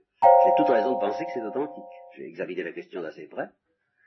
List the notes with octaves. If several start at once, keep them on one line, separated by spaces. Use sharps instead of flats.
C5 C#5 F5 G5 A#5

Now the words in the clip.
j'ai toute raison de penser que c'est authentique. J'ai examiné la question d'assez près,